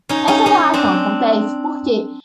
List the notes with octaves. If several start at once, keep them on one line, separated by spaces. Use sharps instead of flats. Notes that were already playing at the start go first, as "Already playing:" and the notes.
C#4 D#4
C#4 D#4
C#4 D#4
C4 D4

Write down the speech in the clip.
Essa relação acontece porque